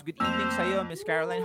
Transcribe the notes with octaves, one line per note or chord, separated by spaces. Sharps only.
F2 A3 A#3 C5 E6 F7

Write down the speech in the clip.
Good evening sa'yo, Miss Caroline.